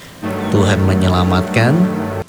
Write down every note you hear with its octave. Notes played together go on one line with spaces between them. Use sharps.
G2 D#3 F#3 A3